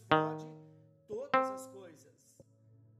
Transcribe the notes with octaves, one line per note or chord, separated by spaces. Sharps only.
D#3
C4